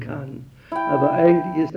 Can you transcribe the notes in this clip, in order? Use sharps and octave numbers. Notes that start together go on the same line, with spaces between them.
E4 G5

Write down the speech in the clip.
kann. Aber eigentlich ist